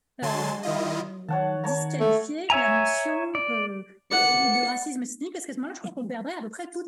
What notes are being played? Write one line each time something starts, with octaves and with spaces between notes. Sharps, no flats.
D3 F#3 G#5 A5 C6 A6
D#3 E4 F4 D#5
D#3 C#5 F#5 A5
C#5 A5 A#5
A3
C#5 E5 G#5 A#5
D5
D5 F#5 C#7